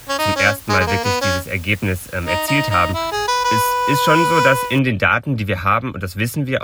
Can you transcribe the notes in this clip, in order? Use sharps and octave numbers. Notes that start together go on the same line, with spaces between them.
C#4
D#4
C#4
G#3
G#3
A#3
B3
C#4
D#4
D#4
D#4
E4
G#4
B4
B4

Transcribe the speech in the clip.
zum ersten Mal wirklich dieses Ergebnis ähm, erzielt haben. Es ist schon so, dass in den Daten, die wir haben, und das wissen wir